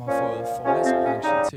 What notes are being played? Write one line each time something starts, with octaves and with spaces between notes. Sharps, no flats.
A#2 F3 C#4
F2 C3 F3 C#4
C4
C#4
C#3 G3 D#4